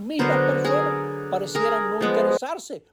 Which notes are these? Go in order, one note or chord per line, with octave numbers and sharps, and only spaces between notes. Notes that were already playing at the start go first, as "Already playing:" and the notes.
D3 F#3 B3 A#4 C5
G#4 A#4
G#4 A#4
F3 G#3 B3